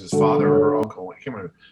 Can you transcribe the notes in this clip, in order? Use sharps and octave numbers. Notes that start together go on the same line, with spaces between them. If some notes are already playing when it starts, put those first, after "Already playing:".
D3 F#4 A4
D3
A4 C#5